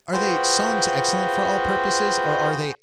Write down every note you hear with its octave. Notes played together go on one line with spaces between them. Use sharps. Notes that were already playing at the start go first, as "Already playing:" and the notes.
F4 F#4 G#4 B4 C5 G5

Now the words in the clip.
are they songs excellent for all purposes, or are they